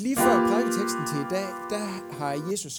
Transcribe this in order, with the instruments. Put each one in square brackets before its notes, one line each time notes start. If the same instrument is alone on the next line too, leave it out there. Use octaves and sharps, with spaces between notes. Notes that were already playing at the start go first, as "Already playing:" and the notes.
[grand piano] A#3 F4 G4 B4